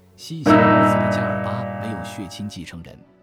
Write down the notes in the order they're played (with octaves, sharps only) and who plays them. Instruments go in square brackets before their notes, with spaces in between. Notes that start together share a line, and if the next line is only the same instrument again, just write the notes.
[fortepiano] G2 A#2 A#3 D#4 E5 E6